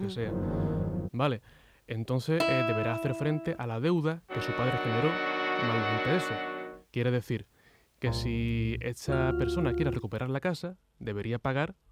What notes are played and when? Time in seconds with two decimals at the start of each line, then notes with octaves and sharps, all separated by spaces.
0.21 F#1 E2 G2 D#3 F3 F#3
2.40 E4
4.31 B2 D#3 F#3 D4 F#4
8.06 C2 A#2
9.08 D2 F4 F#4 F6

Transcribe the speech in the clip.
lo que sea. Vale. Entonces eh, deberá hacer frente a la deuda que su padre generó más los intereses. Quiere decir que si esta persona quiere recuperar la casa, debería pagar